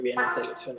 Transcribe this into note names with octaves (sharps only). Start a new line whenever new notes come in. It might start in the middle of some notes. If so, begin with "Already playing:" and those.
B3
A4
F4